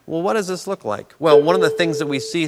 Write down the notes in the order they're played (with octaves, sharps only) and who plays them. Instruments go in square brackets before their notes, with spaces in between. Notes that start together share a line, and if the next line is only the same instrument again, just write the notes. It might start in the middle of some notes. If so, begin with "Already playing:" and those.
[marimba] A4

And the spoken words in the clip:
Well, what does this look like? Well, one of the things that we see